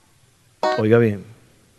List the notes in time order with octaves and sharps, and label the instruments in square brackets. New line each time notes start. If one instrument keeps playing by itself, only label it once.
[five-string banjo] D#4 [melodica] F#4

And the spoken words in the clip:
Oiga bien.